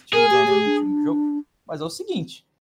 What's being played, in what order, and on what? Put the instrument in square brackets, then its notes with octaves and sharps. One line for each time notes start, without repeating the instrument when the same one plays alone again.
[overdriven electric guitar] G#4 [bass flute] A#4
[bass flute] G4
G4
D4